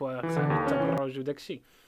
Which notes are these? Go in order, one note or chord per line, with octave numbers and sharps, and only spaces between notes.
E3
D3
D#2
C#4
E3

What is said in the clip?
واك صاحبي التبرج وداك الشيء.